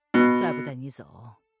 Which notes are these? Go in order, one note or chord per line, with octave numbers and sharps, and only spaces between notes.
B2